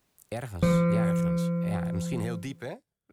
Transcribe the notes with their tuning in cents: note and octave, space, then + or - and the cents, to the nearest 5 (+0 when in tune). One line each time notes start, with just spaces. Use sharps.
F3 -35